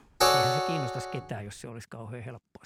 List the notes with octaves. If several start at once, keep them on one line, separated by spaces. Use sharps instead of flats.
F#4 G#4 A4 C#5 D5